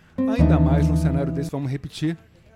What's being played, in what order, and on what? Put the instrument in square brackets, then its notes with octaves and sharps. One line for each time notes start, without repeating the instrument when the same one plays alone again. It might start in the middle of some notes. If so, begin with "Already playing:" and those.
[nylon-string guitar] C4
[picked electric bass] D#2 [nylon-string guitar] E3 D4 D#4